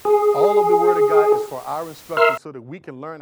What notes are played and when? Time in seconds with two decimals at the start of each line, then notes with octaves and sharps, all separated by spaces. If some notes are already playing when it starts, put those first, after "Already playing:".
0.05 G#4
2.17 A#4 E5 C6 E6 F6